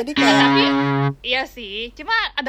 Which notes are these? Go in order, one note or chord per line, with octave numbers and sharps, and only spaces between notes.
C#3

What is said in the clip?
jadi kayak tapi Iya sih, cuma ada